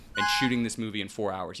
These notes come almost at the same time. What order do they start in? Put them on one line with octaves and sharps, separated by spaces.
F#6 C6 G#5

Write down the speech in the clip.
and shooting this movie in four hours.